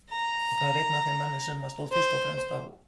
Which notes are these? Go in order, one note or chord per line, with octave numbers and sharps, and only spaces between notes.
A#5
C5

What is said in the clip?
Og það er einn af þeim menni sem að stóð fyrst og fremst á